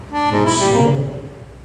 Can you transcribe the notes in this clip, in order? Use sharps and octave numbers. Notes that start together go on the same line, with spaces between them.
D4
G#2
E4
G3
A#3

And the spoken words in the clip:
de um senhor